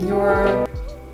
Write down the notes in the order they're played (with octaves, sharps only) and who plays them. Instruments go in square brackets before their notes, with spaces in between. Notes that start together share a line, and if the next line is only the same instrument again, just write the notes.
[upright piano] F#4
G4
G#4
[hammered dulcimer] G3 [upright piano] G4 A4
[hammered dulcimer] B2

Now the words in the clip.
your